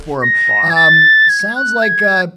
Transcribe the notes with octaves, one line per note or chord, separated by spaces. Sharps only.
A#6
G#6
A6
G#6
F#6
G#6